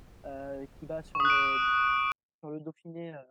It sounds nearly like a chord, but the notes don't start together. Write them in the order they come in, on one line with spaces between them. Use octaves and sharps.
C#6 D#6 F#6 D7